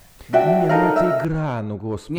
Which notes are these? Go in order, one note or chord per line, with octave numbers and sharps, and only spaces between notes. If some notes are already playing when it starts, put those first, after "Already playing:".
D4 F#4 E5 G5
D#4 A4 A#4 F5
E5